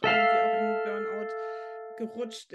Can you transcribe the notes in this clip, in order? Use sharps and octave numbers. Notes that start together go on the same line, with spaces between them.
A4 E5 F5